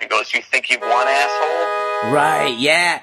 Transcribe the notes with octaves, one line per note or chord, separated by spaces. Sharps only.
G#4 B4 D#5 G#5